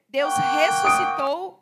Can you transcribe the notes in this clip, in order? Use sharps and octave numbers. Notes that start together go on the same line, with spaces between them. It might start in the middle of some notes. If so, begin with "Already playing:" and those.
A#3 F#5 G5 C#6
D#6 D7